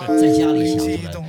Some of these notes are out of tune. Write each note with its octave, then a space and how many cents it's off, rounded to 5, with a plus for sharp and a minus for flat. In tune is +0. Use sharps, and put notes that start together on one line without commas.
D#4 +0 A4 +0 F5 -20